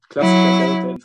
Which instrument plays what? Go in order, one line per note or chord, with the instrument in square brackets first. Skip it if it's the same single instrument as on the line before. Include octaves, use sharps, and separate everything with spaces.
[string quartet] F#3 E4